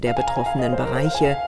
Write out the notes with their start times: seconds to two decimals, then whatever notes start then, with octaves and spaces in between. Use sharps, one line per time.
0.07 F5
0.17 G#5
0.27 A#5
0.37 G#5
0.46 F5
0.59 D#5
0.72 C5
0.85 A#4
0.95 C5
1.05 F5
1.15 G#5
1.25 F5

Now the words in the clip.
der betroffenen Bereiche,